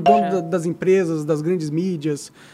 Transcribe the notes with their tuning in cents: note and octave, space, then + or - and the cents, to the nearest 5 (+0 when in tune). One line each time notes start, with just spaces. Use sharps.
C#5 +0 F5 -5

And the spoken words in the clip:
dono da- das empresas, das grandes mídias,